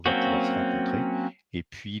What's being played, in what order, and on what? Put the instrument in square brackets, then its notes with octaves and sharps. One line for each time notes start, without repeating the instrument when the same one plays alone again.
[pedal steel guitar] F#3 A#3 C4 C#4 F#4